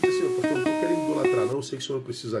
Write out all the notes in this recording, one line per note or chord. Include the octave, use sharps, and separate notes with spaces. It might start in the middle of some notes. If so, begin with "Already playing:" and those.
F#4
D#4
F#4
D#4
F#4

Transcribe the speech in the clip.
dizem assim, pastor, não estou querendo idolatrar não, eu sei que o senhor não precisa